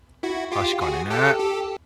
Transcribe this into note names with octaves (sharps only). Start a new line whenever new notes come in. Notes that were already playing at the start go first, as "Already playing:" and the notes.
E4 F#4
F4 G4
F#4 G#4
G4 A4
G4 A4